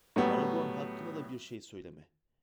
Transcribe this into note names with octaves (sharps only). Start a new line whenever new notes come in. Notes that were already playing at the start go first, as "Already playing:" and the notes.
A2 F#3 G3 B3